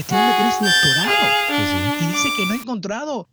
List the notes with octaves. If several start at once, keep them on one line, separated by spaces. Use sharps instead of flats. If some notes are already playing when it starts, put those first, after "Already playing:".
F#4 G#4
G6 A6
G#4 F5
D4
D6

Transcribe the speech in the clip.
este hombre tiene su doctorado. Sí, sí. Y dice que no ha encontrado